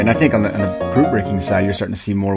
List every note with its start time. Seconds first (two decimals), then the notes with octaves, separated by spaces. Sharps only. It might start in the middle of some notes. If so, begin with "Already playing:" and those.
Already playing: F2 A#3
0.14 D#3 C#5
0.37 C#4
0.59 A#3 D#5
0.80 F2 C#5
0.96 F#5
1.04 F#3 F5
1.25 C#3
1.47 A#3 D#5